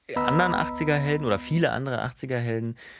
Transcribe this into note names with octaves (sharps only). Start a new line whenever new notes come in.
D2 B3 D#5 A#5 B5 E6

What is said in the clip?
anderen 80er-Helden oder viele andere 80er-Helden,